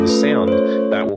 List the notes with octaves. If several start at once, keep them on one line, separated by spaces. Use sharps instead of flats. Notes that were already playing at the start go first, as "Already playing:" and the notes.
Already playing: A3 C#4 F4 A4
B4
C5
C#5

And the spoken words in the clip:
the sound, that will